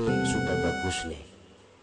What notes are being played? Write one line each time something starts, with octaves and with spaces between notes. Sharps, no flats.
E1 C3 G3 B3 C4 A4 F#5